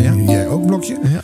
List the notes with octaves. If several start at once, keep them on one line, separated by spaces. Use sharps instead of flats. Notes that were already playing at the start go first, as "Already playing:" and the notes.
Already playing: A#3 C4 D4 E4
D4 F4